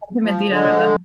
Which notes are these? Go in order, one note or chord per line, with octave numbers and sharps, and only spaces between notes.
F3
D3 G#3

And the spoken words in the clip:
es mentira, verdad.